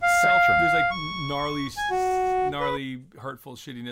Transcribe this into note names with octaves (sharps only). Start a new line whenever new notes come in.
F5
C#6
G#5
F#4
B4